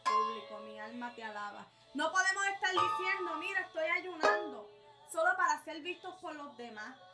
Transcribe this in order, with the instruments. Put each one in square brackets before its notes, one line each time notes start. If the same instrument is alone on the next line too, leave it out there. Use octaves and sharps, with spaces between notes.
[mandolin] C#5 C6
[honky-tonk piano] A5 D6 D#6
[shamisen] G#4 D#5